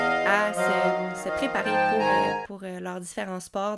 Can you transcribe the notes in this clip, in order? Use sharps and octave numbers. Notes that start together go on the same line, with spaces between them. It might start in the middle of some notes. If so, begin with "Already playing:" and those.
Already playing: E2 D#5 F5
F3
F#3 D#5 F5
D#3
F3 D#5 F5
G#2 G5 A5
D#3 G#5 A#5